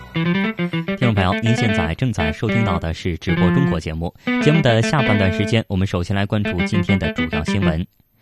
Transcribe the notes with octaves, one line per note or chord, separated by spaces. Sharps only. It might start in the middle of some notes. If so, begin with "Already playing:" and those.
E3
F3
G3
A3
F3
E3
G3
G3
G3
A3
A3
B3
A3
A3
G3
E3
F3
B3
A3
G3
A3
A3
A3
B3
A3
A3
G3
F3
G3
A3
B3
A3
G3
F3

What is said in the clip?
听众朋友，您现在正在收听到的是直播中国节目。节目的下半段时间，我们首先来关注今天的主要新闻。